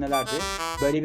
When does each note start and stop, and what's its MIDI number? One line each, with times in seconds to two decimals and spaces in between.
0.13 0.21 86
0.26 0.38 57
0.39 0.57 55
0.58 0.74 52
0.77 0.90 71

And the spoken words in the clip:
nelerdi. Böyle